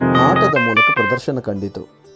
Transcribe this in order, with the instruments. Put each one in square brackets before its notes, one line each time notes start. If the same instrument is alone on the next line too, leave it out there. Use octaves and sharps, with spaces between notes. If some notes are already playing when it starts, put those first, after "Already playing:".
Already playing: [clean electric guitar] F2 C3 D#3 G#3
D#5
D#5
C5
D5
C5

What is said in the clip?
ಆಟದ ಮೂಲಕ ಪ್ರದರ್ಶನ ಕಂಡಿತು.